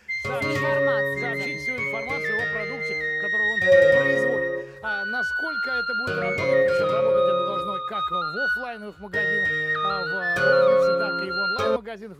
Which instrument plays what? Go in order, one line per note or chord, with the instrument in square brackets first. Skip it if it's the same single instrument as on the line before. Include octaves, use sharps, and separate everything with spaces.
[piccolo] C7
[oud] C#3
[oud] C#3 [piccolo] C7
[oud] C#3 [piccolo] A#6
[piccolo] C7
A#6
C7
[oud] C#3 [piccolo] C#7
[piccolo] C7
[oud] D#3 [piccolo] C7
[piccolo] A6
[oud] D#3 [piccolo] A#6
[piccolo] C7
C7
A#6
[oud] F#3
F3
D#3
C#3 F3
[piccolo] F#6
F6
[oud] D#3 F#3 [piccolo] F#6
[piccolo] C#7
[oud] C#3 F3 [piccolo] C7
[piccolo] A#6
[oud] F3 [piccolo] F6
[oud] D#3 [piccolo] D#6
[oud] C#3 F3
[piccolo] D#6
D#6
D#6
F6
F#6
[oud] D#3 [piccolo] A#6
[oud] D#3
[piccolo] D#6
F6
F#6
A6
[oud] C#3 F3 [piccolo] F#6
[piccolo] F6
D#6
C#6
F6
F6
F6
[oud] A3 C4 [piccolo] D#6